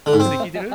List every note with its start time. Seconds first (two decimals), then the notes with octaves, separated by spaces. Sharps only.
0.06 D3
0.13 G#2
0.20 C4